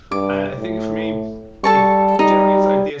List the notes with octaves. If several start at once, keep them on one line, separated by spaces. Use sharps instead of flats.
G2 D6
A2
G3 A4 A5 C#6
G3 D#4